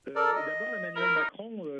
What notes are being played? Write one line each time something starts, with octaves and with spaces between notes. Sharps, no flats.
A4 A#4 D5
D#5
E4 A#4 B5
D#4 A#4